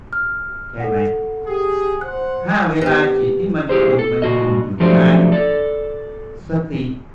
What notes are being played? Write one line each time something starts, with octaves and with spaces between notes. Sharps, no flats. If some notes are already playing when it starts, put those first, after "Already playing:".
F6
A4 F#5
G4 G#4
C5 F#5 F#6
B3 G4
E4 G4 G#4 C5
A4
A#2 F#4 D#5
F3 F#3 A3 D4 G4 C5
A4 D5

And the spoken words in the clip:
ใช่ไหมถ้าเวลาจิตที่มันขุ่นมันกุ่นอยู่นั้นสติ